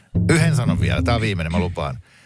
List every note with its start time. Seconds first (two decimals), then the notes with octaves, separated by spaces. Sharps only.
0.14 E2 G#2 F3
0.40 A#2 D3 D#3
0.64 D#3 E3 F#3 B3
0.77 E2 G#2 E3
0.97 E2 G#2 C4